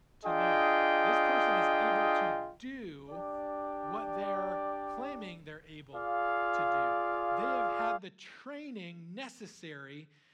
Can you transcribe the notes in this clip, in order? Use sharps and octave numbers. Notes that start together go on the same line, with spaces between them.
D4 F4 G#4 D#5 G5
D4 G4 D5
F4 G#4 D5 F5